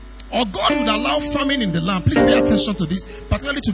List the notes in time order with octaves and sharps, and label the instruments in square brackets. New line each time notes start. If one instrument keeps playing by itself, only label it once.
[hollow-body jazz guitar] D4
[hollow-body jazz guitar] B2 A#3 [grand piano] D4 G4 C5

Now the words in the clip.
or God would allow famine in the land, please pay attention to this, particularly to